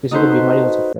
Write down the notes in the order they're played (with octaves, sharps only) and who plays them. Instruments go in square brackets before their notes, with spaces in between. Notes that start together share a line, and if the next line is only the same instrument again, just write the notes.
[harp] D#4 F#4 A4 B4 C5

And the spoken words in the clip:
किसी को बीमारी हो सकता